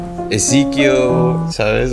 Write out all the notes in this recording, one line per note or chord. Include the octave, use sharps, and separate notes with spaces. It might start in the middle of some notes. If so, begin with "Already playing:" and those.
Already playing: F3
F4
C#4
D4
E3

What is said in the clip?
Ezekiel, ¿sabes?